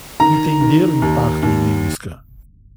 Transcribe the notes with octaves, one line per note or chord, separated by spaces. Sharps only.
D#3 A#5
D#3
D#2
D#2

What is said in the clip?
entender o impacto de Genghis Khan.